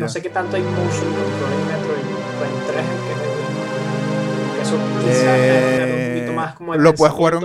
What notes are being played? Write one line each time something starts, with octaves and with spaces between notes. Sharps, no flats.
G#2 D#3 G3 B4
B2 G3 C5
C3 D#3 G#3 C5
C3 D#3 G#3 D#5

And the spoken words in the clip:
No sé qué tanto hay motion control en Metroid Prime 3, el que es de Wii, ¿no? Como que eso quizás tarda un poquito Eh, más como de lo puedes jugar con